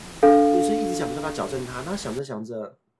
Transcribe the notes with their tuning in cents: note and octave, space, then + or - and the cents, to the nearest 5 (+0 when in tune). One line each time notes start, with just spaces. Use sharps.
D4 -15 A4 +0 F5 +0